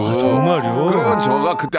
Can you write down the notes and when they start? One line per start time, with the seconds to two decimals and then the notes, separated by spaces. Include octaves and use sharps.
0.11 C5
0.21 C4 D5
0.36 E5
0.42 F5
0.57 A5
0.63 F3 G#5
0.84 A5
0.93 B5
1.03 G#3 A5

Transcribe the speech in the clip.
와, 정말요? 그래서 제가 그때